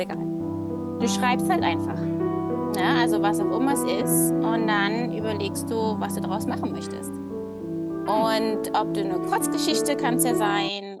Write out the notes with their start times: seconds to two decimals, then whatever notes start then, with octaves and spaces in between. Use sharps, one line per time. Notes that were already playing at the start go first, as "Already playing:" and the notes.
Already playing: G3 B3
0.10 E3
0.40 G2
0.70 B3
1.00 G3
1.30 E3
1.60 G2
1.90 E3
2.20 F#4
2.50 B3
2.80 E3
3.10 E3
3.40 F#4
3.70 B3
4.00 E3
4.30 C#4
4.60 G3
4.90 E3
5.20 G2
5.50 C#4
5.80 G3
6.10 E3
6.40 G2
6.70 G4
7.00 C#4
7.30 A3
7.60 E3
7.90 G4
8.20 C#4
8.50 A3
8.80 E3
9.10 F#4
9.40 D4
9.70 A3
10.00 E3
10.30 F#4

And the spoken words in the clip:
egal. Du schreibst halt einfach. Ne? Also was auch immer es ist. Und dann überlegst du, was du daraus machen möchtest. Hm. Und ob du eine Kurzgeschichte kannst ja sein